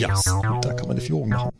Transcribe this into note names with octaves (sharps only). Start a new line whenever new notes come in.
G2
F#2
G2
A2
B2
B2